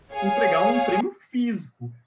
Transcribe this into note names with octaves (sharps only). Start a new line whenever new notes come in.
G#4 C#5 F5 G#5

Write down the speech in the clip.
entregar um prêmio físico.